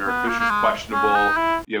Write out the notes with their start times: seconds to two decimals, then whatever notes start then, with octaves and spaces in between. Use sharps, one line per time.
0.07 B3
0.28 A#3
0.39 A#3
0.50 G#3
0.93 C#4
1.15 D#4
1.37 E4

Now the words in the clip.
Eric Fisher's questionable. You